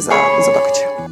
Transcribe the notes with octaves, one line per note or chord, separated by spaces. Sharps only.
G#4 C#5 B5